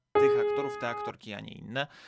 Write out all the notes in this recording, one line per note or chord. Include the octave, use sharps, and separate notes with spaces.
G#4